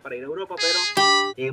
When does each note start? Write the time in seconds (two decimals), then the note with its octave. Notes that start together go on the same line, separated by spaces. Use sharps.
0.59 G#4
0.97 G4 B5